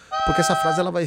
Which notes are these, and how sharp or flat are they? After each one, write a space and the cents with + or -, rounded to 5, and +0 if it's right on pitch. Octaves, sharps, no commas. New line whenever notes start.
E5 -40 G5 +0